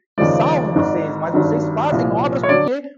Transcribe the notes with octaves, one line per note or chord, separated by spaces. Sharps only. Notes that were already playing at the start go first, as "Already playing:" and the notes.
D#2 C#3 F3 G#3 D5
G#1 G#2 D#3
G#1 G2 D#3 F#3
C2 A#2 F3
C#5
D3 F#3 D5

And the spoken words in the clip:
que salvam vocês, mas vocês fazem obras porque